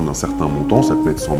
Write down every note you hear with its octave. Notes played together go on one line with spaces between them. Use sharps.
C#4
C#4
D#4
C5